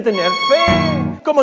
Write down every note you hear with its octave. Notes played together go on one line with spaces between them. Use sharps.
C#6
F#2 A#2 D#3